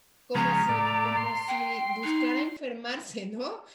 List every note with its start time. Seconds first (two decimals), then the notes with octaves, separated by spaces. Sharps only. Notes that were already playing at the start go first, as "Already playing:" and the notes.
0.35 C#3 F3 G#3 A#5
0.69 A2 D5
1.17 C6
1.47 G5
2.03 D#4